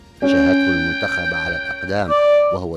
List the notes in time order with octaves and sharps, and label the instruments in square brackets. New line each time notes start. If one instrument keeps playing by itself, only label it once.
[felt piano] C#4 [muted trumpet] G5
[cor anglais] D5